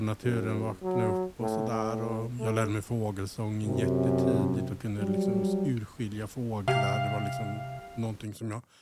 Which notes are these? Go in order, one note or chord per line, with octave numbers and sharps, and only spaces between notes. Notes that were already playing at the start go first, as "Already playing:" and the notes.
F#2
F#3
A2
A2
A3
F#2 C3
F#3 G3
C3 G3 G4 E5 F5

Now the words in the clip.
naturen vakna upp och sådär. Jag lärde mig fågelsången jättetidigt och kunde liksom urskilja fåglar. Det var liksom någonting som jag